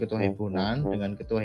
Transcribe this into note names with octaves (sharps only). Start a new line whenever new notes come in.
G2
F#2
G2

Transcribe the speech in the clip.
ketua himpunan dengan ketua